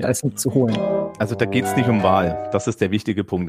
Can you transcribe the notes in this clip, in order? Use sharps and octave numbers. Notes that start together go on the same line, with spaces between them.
D#2 E3 G3 C5 G#5 C6
G2
E4 F5 F#5
D#4 F#4 A5